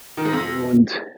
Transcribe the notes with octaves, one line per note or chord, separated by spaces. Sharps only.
D#3
G#2
F2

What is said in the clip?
Und